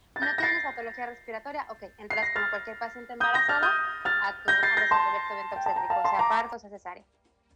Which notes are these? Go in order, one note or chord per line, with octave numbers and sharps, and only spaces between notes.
A6
G6 A#6
A#6
A6 C7
C7
A#6
F6 A6
D#6 G6
G6 A#6
F6 A6
D#6 G6
F6 A6
G6 A#6
A6 C7
G6 A#6
A5 C6
G5
A5
G5 A#5
F5 A5
A5 C6
A#5 D6